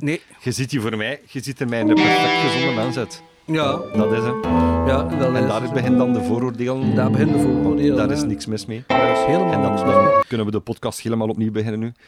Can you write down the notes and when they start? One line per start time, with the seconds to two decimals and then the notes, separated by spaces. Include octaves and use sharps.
1.81 D#4 D5
1.98 E3 G4 F#5
3.62 D5
3.94 A3
4.43 E2
5.12 E3
5.83 B3
6.82 A2 D3 E3 G3 G#3
7.25 D2 D3 D4 B4 F5
8.90 C4 E4 A4
9.85 C#5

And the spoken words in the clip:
nee, Je ziet die voor mij, je ziet er mij een perfect gezonde mens uit. ja, Dat is hem. Ja en, is, daar beginnen dan de vooroordelen. daar beginnen de vooroordelen. daar is niks mis mee. Daar is helemaal En dan, niks mis dan mee. kunnen we de podcast helemaal opnieuw beginnen nu.